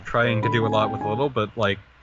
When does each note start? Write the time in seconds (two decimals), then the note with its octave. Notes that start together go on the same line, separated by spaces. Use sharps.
0.23 G#3 C5
0.43 D3 B5
0.62 C4 G#5
0.72 G#5
0.81 G#3 G5
1.01 D3 G#5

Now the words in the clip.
trying to do a lot with a little, but like